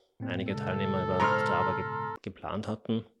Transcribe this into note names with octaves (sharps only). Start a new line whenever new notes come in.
A2 A#3 C4
A#2 C#3 G#3 A4
G#2 B3 C#5 A#5 C6 F6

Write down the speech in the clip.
einige Teilnehmer über Strava ge geplant hatten